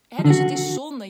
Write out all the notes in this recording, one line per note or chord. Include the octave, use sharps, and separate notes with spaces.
F3
D3
F#4